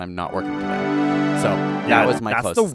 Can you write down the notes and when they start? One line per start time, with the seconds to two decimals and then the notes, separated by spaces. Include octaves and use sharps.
0.16 D3 G3 B3 D4 F#5
0.47 E5
0.78 F#5
1.40 D3 F#3 A3 D4 G5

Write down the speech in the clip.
I'm not working today, so Yeah, that was my that's closest.